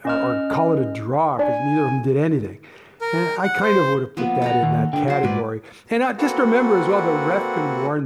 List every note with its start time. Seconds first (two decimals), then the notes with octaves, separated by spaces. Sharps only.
0.05 C#4 D#5 F6
1.39 D4 G#5
3.01 A#4
3.43 F#5
3.62 C5
4.17 F3 A#3 B3
4.42 A4 F#5 A#5
4.63 D#3 A#3
4.93 D3 G5
5.08 F#3 F#4 C5
5.23 G#2 F#3 B4 D5
6.18 A#3 C4 F#4 A4 B4 F#5